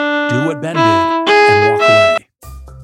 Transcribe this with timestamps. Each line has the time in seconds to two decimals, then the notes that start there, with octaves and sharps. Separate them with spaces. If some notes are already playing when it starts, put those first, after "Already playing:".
Already playing: D4
0.75 E4
1.27 G#4
1.80 E5